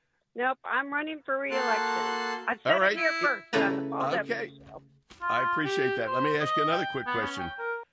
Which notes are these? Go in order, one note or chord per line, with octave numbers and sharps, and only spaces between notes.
A#3 F#4 A4 A5 C6 F#6
E4
C#3 A3 E4 A4 B4 A#5
F4
G4
C5
D#5
G5
B3
C#4
G5
A#4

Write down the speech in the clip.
Nope, I'm running for reelection. I said right. it here first on the Paul okay. show. I appreciate that. Let me ask you another quick question.